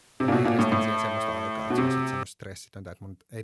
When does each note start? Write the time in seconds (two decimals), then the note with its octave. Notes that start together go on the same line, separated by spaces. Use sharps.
0.20 C3
0.28 A#2
0.32 B2
0.45 A#2
0.59 A2
0.72 A2
1.70 B2
1.78 C3